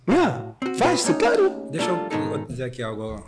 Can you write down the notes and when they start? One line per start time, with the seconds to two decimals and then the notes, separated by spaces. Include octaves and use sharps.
0.11 A2 F#4 F5
0.62 C4 F#4
0.84 F4 F#4 B4 C5
1.04 A3 A#3 C#4 D#4
1.79 G3 A3 A#3 D4 F4 A4
2.11 G#2 B2 D#3 G#3 D#4 A4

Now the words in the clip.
Ah, faz-se, claro. Deixa eu, eu te dizer aqui algo,